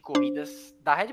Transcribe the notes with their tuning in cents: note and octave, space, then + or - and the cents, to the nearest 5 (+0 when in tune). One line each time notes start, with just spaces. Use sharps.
D4 -20 C5 -10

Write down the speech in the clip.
corridas da Red